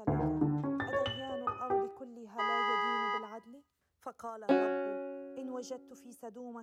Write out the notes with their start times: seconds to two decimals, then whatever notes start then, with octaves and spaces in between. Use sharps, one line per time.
0.07 D2
0.19 D#3
0.41 D3
0.64 C#4
0.80 A6
0.93 C#5
1.06 F#7
1.29 C#5
1.47 D#6
1.70 G4
2.38 G#4 B5
4.49 C#4 F#4